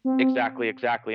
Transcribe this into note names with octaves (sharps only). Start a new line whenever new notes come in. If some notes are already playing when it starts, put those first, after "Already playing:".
C4